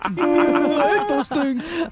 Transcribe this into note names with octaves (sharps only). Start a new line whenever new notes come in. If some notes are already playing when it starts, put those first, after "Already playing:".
D4 F4
G#4 G#5